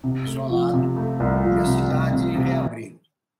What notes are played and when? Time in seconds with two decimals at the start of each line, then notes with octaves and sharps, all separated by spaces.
0.04 C3
0.26 A3
0.50 F3
0.74 C3
0.96 A3
1.20 C2
1.43 F3
1.66 C3
1.90 C2
2.13 C3
2.35 C3